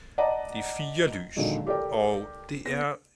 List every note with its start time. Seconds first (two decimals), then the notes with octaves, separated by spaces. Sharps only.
0.18 D5 D#5 F#5 A5 A#5
1.36 A#2 D3 D#3 F#3 G#3
1.67 G4 A4 A#4 D5 G5
2.65 B3 A#6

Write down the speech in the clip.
De fire lys. Og det er